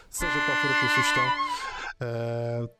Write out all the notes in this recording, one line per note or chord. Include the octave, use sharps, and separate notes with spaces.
D4 C6